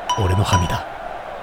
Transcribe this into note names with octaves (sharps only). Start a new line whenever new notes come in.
B5
B5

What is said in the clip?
俺のハミだ。